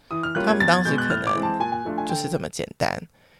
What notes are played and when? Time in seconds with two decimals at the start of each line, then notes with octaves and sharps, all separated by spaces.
0.11 E3 D#6
0.23 F6
0.35 G3 A#3 C#4 F4 F#6
0.49 G#6
0.60 E2 A6
0.72 G#6
0.85 B2 G#3 G6
0.98 F#6
1.10 A2 F6
1.27 D6
1.34 E3 G#3 C4
1.43 A5
1.60 A#2 G#5
1.72 G#5
1.85 F3 A3 D4 F4
1.98 G#5
2.09 D3 G5